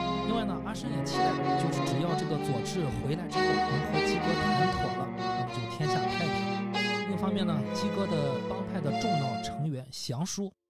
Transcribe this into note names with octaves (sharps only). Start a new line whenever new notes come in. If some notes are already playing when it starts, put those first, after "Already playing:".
Already playing: C2 C3 F3 G#3 F4
D#2 C#3 E3
F#4
F#4
F4
D2 D3 G3 F#4
G4
D#2 D#3 G#3 F#4
G4
F#4
C2 A#2 F#3
F#4
F4
A#2 G3 F#4
G4
G#4
G#2 F3 G#3
B4
A2 F#3 A3
F5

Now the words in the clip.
另外呢，阿深也期待着，就是只要这个佐治回来之后能和鸡哥谈妥了，那么就天下太平了。另一方面呢，鸡哥的帮派的重要成员祥叔，